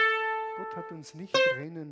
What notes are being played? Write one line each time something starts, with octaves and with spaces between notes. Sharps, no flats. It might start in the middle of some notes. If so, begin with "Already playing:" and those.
Already playing: A4
C5